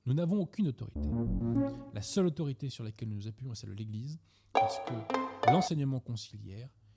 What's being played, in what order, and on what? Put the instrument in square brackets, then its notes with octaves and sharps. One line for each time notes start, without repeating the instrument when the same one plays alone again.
[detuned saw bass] D2
A#2
F#1
A#2
C#4
[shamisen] C#5 G5
E3
C4 C5
D5 F#5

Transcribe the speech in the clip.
Nous n'avons aucune autorité. La seule autorité sur laquelle nous nous appuyons, c'est celle de l'Église, parce que l'enseignement conciliaire